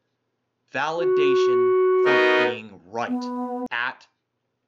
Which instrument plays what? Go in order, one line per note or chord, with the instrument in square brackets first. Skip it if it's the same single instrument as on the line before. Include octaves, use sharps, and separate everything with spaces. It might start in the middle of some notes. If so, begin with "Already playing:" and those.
[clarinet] F#4
[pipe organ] B3 D#4 A#4
[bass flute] B3